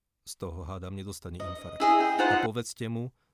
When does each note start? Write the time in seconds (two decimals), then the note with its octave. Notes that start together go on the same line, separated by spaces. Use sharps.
1.40 D#5
1.80 E4 G#4 D#5
2.00 G5
2.18 D#4 F4 C5 F#5